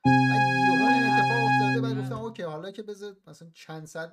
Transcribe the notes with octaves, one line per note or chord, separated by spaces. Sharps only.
C3 G#5